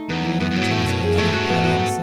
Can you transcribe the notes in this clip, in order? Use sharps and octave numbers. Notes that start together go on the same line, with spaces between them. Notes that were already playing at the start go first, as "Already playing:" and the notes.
Already playing: A3 D#4
E2 B3
E4
F#2 B3
F#2
F#3
G#2
A2 A3
B2 C#4
F#2 G#4
G#2 A3
F#4
B3
F#4
A4